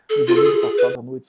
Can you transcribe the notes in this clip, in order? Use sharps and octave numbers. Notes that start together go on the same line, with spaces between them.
A4
F4
A4
G#4
G#4
B4